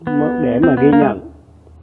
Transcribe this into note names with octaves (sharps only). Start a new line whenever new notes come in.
B3
C4
B3
A#3
G#3